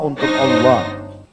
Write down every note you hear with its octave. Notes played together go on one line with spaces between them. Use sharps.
G1 D4 D#4 C5 C#5 A#6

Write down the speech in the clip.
untuk Allah.